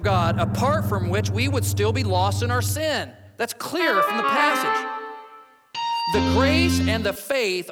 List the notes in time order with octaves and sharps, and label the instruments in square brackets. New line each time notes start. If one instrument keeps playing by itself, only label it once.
[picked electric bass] G2 A#2 G3 G#3
[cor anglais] E4
D5
G#4
C#4
D4
C4
A4
[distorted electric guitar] A#5
[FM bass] F2 [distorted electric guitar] C4